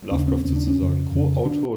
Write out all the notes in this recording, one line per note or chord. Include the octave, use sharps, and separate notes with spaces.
D#2 C#3 C#4
D4
C#4
C4
D#2 C#3 C#4
D4
C#4
F2 C#3
F2 C#3
D3 D4